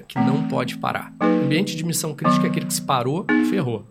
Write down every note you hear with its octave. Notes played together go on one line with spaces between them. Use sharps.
E3 A3 C4
F#3 A#3 D#4 G#4 B4
D#3 F#3 B3
B3 D#4 G#4